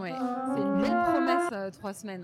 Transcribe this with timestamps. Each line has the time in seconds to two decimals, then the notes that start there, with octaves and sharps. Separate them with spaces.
0.09 C4
0.22 B3
0.35 C4
0.48 C#4
0.88 F4
1.07 E4
1.28 F4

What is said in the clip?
Ouais. C'est une nous- belle promesse, euh, trois semaines.